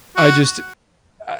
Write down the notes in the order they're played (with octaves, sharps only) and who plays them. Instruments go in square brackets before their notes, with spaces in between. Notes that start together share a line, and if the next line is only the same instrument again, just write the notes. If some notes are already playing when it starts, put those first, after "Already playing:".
[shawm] F#4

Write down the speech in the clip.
I just